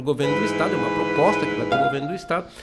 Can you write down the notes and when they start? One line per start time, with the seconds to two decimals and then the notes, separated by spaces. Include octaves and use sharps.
0.23 G#2 E3 B4
1.72 F5